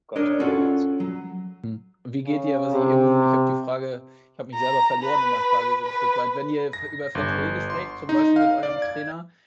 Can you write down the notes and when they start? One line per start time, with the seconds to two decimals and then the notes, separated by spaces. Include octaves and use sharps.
0.16 D4 A#4 C#5 D#5
0.40 C#4 F4 F#4 A4
1.00 F#3
2.26 C#3
2.73 C3
4.55 A#5
5.03 B4
5.85 B4
6.73 A#6
7.15 G1
7.70 C6
8.09 D#4
8.36 F5
8.63 D5
8.82 G#6